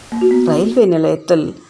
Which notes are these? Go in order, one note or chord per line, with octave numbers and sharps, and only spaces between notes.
A#3
F#4
B3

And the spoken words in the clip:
ரயில்வே நிலையத்தில்